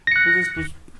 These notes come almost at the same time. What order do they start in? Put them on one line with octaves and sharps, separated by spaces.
A#6 C#7 F#6